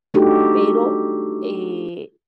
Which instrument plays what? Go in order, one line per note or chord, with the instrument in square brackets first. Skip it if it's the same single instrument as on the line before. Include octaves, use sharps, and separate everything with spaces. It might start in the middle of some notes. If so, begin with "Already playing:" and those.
[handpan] A3 D4 D#4 F#4 G4 A4